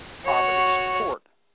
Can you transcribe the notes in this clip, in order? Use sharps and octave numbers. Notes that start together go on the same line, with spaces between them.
F#4 C#5